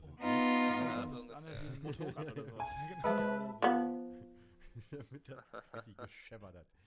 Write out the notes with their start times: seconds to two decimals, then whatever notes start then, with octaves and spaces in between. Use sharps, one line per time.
0.21 B3 D#4 F4
2.60 G#5
3.04 G#3 G#4 B4 C5 E5 A5 B5
3.62 F3 B3